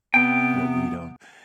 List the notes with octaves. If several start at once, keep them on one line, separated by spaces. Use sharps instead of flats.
C3 B3 G5